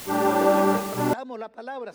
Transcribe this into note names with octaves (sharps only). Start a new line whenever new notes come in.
A2 G3 D4 G4
B2 G3 D4